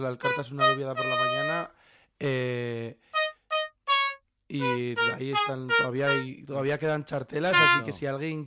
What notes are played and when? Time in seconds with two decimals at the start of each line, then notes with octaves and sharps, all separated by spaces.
0.24 B4
0.60 D#5
0.97 D#5
3.15 D#5
3.51 D#5
3.88 C#5
4.61 B4
4.97 A#4
5.34 G#4
5.70 A#4
6.06 A#4
7.53 F4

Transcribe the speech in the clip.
la Alcartas una aluviada por la mañana eh, y de ahí están todavía hay, todavía quedan chartelas, así que si alguien